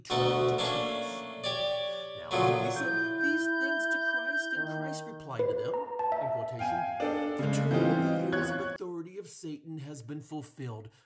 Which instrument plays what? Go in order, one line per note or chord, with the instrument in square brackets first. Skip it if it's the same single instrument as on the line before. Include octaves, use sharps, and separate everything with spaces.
[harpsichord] D2 B2 A3 A4 A#4 F#5
A3 A#3 C#4 D4 A4
G4 C#5 D5
A#2 C#3 F3 F#3 A3
[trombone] E4 [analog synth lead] G6
[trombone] D#3
[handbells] B4
A#5
A5
E5
[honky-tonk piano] F5 G5 G#5
D4 A4 D5
C#3 G#3
E3 G3 C4 D#4 F4
C#5 C#6 F#6 G#6